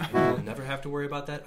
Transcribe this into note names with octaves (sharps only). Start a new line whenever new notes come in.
B2 E4 F#4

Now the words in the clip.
And you will never have to worry about that.